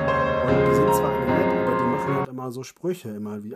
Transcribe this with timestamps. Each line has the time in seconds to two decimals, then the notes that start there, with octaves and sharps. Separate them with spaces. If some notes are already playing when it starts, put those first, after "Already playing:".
Already playing: F1 D#2 C#3 G#3 C#5 D#5
0.08 C5
0.48 D#2 C#3 F3 G#3
0.88 A#5
1.27 G#1 F#2 F3 G#3 C4
1.67 C6
2.07 C#3 F#3 C#6